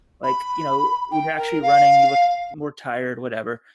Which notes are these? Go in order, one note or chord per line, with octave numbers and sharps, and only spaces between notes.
B5
G5
A#4
F5